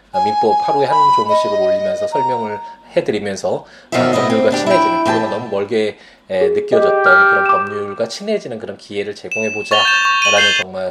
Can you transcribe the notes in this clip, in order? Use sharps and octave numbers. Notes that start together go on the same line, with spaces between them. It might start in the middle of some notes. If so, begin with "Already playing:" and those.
G#5
G#5
B5
D#5
A#5
B2 D#3 F#3 F4 C5 E5
A2 C3 B3 D#5
C4
D2 D4 G4
E4 G5
A2 E3 G5 A5
G#4
G4 G#4 D#5
F6
D6 E7
E7
C#6 A6 F7 G7
G6 E7
C#6
D#7 F#7
G6 C7 F7 G7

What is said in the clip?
민법 하루에 한 조문씩을 올리면서 설명을 해드리면서 아, 법률과 친해지는 그동안 너무 멀게 에, 느껴졌던 그런 법률과 친해지는 그런 기회를 제공해 보자라는 정말